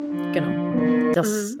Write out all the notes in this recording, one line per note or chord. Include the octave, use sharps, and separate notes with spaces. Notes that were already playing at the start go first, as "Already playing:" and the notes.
Already playing: D4
F3
D#3 B3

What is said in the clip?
Genau. Das mhm.